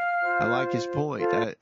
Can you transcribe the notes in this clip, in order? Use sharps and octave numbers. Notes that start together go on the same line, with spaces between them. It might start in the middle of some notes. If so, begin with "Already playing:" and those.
Already playing: F5 F6
F4 C5
F4 A4 C5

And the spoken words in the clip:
I like his point. I,